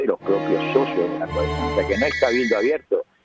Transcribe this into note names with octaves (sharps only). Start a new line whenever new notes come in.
D#3 C#4 F4
D#2 D3 A3 A4 F#5 C6
G#6 A6 B6 C#7